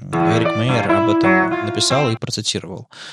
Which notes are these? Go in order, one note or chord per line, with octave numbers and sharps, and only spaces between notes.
E2
D5
G2
E4
F#3
F4
C4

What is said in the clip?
Эрик Мейер об этом написал и процитировал.